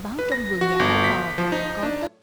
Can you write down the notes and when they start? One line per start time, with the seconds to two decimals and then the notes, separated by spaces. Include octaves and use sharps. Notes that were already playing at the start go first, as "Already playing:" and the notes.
0.19 B4
0.32 A#6
0.61 F#4
0.79 G1
1.04 B6
1.38 F3
1.52 D#4
1.83 D4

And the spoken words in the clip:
báu trong vườn nhà Hải Cò có tất